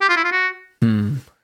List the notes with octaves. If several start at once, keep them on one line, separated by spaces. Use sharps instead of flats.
G4
F4
E4
F4
F#4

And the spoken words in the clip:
Hm.